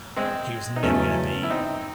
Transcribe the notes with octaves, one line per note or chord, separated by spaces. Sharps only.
G#3 C4
D#4
E2 C#3 F#3 A3 C#4
E4
C4 D#4